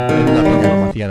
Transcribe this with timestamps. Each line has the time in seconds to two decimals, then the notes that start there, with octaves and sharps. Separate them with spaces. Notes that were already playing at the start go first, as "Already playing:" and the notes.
Already playing: B2
0.09 D#3
0.27 D#3
0.45 G3
0.64 G3